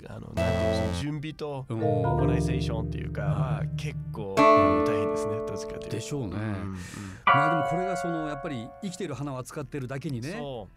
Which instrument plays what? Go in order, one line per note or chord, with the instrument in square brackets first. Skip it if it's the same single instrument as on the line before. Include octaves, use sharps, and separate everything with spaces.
[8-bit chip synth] F2 [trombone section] A2 [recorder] E5
[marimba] A#2 D3 A4 A#4 D#5 F5
D2 D3 F4 F5 A#5 B5
E3 D4 G4 A#4
D3 D#3
[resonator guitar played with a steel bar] A3 D4
[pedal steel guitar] C#5 F5 F#5 B5 D6